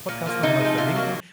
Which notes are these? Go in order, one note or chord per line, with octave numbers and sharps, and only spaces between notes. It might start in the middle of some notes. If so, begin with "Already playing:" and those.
A#2
F3 A#3
C3 D#4
F3 G#3
C3 F4
F#3 A#3